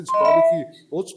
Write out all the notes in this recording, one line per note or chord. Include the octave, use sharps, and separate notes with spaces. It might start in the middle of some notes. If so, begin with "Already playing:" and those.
C6
D#5
B5
E5